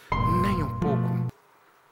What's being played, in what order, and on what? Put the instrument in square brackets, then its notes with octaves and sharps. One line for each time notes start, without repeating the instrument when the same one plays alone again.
[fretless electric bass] F1 [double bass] G2 A#2 [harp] C6
[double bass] B2 [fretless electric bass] F3 A3